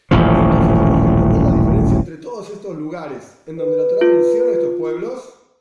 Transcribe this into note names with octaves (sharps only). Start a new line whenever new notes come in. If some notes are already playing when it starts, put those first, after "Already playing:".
D#1 A1 F#2 F3
B4
F4